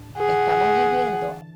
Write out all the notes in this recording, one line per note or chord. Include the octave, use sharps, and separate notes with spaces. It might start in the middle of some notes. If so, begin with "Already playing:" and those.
G#4 F#5